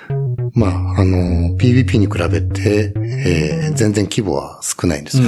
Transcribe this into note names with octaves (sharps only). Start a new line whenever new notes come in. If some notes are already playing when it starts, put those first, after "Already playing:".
C#3
B2
B2
F#2
E2
F2
F#2
G#2
G2
F#2
G2
G#2
G2
G2
F#2
G2
A2
A#2
C3
C#3
D3
E3
E3
D#3
C#3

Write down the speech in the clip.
まあ、あの、PVP に比べて、えー全然規模は少ないんですよ。